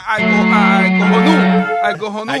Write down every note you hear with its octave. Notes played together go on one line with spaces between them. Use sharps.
F#3 A3 C7
G3 D#4 A4 F5